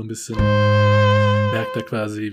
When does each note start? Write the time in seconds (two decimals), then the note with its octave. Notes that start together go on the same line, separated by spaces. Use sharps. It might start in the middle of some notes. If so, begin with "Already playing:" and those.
0.38 G#2 C5